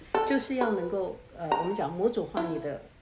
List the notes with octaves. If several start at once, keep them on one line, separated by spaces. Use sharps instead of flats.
A4
B4
A#5
E4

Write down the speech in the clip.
就是要能够呃，我们讲模组化你的